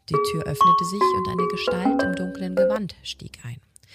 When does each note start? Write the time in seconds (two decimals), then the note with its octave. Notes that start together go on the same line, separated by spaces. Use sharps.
0.14 G#4
0.61 C#6
1.01 F#4
1.39 G#4
1.68 B4
1.85 C#4
1.99 C#5
2.57 C5